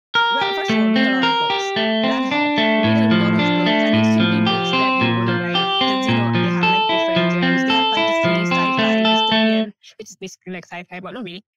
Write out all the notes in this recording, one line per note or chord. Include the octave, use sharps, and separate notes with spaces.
A#4
G4
A3
C4
A#4
G4
A3
C4
D4
A3
A2
F3
D4
A3
A2
F3
G4
C4
A#2
F3
G4
C4
A#2
F3
A4
E4
F3
C4
A4
E4
F3
C4
A3
A4
A3